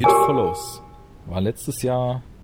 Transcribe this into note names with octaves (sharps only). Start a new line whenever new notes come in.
G4 A#4 G#5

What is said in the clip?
It Follows war letztes Jahr